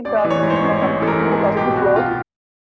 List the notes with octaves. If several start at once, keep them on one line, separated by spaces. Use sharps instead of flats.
A1 D5
E3
C#5
G#2
C5
C#5
A1
A1
E3 A4
A#4
G#2
G#4
A1
B2 G4
C2 F#4
B2 F4